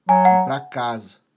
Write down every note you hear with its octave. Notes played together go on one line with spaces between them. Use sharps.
F#3 G#5
F#5